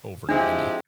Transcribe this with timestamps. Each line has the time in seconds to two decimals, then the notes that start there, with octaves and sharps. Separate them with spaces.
0.28 F3 G#3 C4 D4 E4 G4